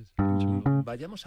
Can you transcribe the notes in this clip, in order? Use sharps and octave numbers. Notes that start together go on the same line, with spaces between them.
G2
C#3